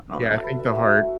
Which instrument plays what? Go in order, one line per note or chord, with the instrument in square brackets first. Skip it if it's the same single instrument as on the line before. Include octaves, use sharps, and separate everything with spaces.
[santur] F#3 C#4 E4 B4
A4
A4
B4
E5
F#3 A3 C#4 E4 F#4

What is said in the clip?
I yeah i think the heart